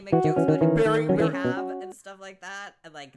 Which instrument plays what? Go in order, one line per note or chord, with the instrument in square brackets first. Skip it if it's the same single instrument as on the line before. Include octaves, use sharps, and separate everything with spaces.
[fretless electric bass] E3 [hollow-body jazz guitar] F#4
[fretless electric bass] D#3
[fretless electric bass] E3 [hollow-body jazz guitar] C#4
[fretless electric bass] D#3
[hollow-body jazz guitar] D#3 [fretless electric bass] E3
[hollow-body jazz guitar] D#3
[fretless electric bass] F#3 [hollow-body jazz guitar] C#4
[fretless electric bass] E3
[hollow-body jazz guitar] C#4
[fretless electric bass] B2
[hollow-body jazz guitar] F#4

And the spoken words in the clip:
make jokes about him Barry- going to Barry- rehab and stuff like that, and like